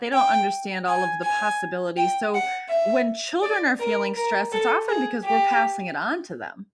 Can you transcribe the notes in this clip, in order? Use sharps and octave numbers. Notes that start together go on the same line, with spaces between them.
G5
G#5
G#5
G5
F#5
E5
D5
A#4
A#4
A4
G#4
G4